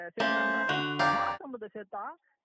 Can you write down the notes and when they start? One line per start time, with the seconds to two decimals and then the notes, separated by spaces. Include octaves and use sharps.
0.20 A3 A#3 C#4 C5
0.69 D3 F#4 F#6
0.99 F2 G4 C#5 D5 F5 A#5